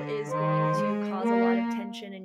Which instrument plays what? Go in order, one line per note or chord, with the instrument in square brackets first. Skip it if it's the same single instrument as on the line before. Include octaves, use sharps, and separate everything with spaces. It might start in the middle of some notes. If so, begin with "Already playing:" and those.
Already playing: [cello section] D3
[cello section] D#3 [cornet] C5
[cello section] G#3
[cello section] A#3 [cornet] A#4